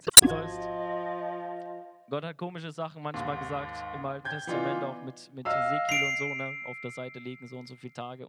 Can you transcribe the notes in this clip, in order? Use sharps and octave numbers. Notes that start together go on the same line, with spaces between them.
G#1 F3 F#4 D#5 G#6
D#2 G#2
G5 G6 G#6
E3 B3 D#4 F4 D5
D#5 F5 E6
C7 D7 F7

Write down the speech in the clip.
sitzen sollst. Gott hat komische Sachen manchmal gesagt im Alten Testament, auch mit, mit Ezekiel und so, ne, auf der Seite liegen so und so viele Tage